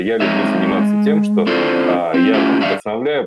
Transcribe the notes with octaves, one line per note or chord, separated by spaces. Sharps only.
G#3 C4 D#4 C#5 E5
G#3
C4 D4 E4 F4 A4 C5
C4
A3 C#4 E4 F4 G4
G2 D4 E5 F5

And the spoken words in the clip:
я люблю заниматься тем, что я там вдохновляю